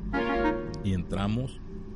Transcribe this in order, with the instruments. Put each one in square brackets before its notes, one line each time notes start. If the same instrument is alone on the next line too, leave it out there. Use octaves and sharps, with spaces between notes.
[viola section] A#3 F4 A#4 C#5 [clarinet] C#4
[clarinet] C#4
D#4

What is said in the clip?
Y entramos,